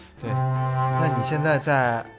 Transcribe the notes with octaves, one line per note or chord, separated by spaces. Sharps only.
C3 C4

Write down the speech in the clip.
对，那你现在在？